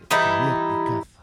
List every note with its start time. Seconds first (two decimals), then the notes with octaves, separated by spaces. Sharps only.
0.11 E3 G3 D#4 E4